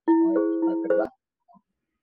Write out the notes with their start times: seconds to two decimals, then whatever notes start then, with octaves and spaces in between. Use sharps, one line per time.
0.08 E4
0.36 G#4 C5
0.62 E4
0.90 G#4 C5